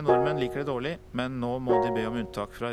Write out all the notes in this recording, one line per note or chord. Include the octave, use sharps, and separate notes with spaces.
F#4 A#4 D#5 G#5
F#4 A#4 C#5 F5 A#5